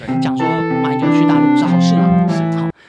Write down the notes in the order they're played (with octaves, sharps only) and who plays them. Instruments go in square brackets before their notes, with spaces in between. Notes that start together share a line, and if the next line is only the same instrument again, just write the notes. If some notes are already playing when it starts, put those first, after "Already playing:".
[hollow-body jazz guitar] C3
[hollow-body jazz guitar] E3 [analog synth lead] A4
[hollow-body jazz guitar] C3
[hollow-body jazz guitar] E3 [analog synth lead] D4
[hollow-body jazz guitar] C3
[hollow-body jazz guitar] C3 [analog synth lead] F3
[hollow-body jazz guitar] G3
[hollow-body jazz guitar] A2 [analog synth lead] E3